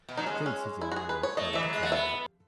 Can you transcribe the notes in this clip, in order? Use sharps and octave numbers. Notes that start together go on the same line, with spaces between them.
B2
F#3 D#4
G#3 C#4
C#4
E4
F#4
G#4
B4
C#5
A3 D#5
E3 E5
F#3
G#3
A3 F#5
B3 E5